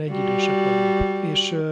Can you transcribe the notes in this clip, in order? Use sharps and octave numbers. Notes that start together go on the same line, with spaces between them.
G3 F#4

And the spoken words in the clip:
egyidősek vagyunk, és,